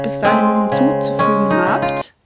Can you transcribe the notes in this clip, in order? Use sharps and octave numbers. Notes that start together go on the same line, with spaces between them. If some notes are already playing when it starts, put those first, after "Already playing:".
Already playing: C#3
G#3 C4
C#3
G#3 C#4
D#4
C#3
F4